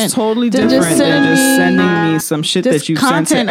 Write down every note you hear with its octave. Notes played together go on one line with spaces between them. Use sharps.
D3 G3 E4
B3 G#5
G3 G#3 F#4
G#5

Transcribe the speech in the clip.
That's totally different than just me- sending me some shit that you sent to content